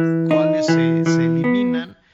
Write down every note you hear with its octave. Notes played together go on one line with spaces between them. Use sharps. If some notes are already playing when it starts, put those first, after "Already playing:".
Already playing: E3
D#4
E3
E3
B3